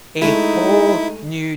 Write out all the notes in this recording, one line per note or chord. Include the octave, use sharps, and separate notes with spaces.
G#3 A3 D#4 E4